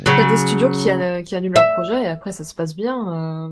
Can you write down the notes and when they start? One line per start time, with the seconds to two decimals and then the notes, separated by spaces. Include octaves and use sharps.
0.06 C#3 F#3
1.56 E5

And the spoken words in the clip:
t'as des studios qui, qui annulent leur projet et après ça se passe bien.